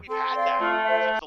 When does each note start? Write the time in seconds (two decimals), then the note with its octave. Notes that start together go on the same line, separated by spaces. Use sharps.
0.09 C4 A4
0.34 D5 F5 C6
0.60 A3 F4
0.85 A4 C5 E5